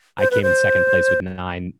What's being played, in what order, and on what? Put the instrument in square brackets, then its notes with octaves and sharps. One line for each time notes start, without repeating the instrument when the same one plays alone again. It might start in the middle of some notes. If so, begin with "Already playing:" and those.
[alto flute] C5
B4
C5